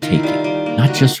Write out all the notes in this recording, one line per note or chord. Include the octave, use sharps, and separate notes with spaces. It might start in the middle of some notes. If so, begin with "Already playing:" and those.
D#3 F4
E4
G3 F4
G3
A#3
D#3 F#4
F#4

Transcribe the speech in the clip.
taking, not just